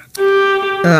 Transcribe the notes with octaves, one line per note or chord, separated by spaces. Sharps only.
G4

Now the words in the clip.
äh,